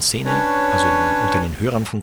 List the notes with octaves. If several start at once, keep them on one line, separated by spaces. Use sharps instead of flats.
C#4 D4 B4 C#5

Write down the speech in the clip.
Szene also in, unter den Hörern von